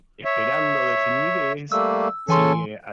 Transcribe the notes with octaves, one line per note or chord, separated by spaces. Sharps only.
C#5 E5
G3 A3 A#3 E6
C#3 E3 C#4 A4 G#5 C6